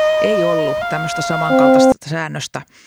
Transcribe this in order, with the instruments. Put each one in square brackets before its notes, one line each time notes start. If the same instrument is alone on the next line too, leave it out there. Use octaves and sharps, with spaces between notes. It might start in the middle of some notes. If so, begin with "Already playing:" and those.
Already playing: [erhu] D#5
F5
[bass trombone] C4